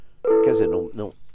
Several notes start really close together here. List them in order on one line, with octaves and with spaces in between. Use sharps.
B4 A4 E4